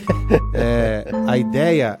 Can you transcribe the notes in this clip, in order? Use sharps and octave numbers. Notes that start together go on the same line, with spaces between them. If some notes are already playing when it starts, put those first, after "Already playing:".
G#1 G#2 C#6
A3 C5 A5